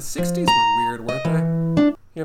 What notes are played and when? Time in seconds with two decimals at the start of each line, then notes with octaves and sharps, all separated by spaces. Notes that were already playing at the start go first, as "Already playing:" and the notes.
0.18 F3
0.48 A#5
1.09 D#5
1.25 E3
1.77 D4